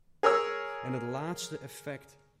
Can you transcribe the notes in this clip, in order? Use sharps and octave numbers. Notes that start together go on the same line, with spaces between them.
G#4 A#4 C#5 E6